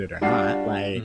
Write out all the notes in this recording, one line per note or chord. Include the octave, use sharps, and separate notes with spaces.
G3 D4 F4 F#4 C7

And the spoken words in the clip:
it or not. Like,